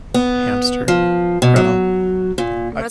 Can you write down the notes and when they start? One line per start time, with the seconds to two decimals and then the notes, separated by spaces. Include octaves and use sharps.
0.14 B3
0.88 F3
1.42 B2
1.56 F#3
2.38 A#2